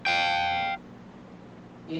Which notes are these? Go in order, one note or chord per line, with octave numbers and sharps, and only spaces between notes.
F5 G5